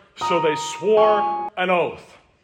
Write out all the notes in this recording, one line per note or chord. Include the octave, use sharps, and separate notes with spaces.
A#5 D#6
G#5 C#6